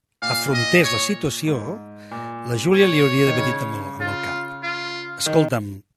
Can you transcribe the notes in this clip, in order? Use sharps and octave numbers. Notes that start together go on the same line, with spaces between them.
A#2 F5
D#5
C#5
G#2
A#2
C#5
D#3
C#3
C#3 F4
F4
D#3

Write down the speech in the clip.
afrontés la situació, la Júlia li hauria d'haver dit amb el, amb el cap. Escolta'm,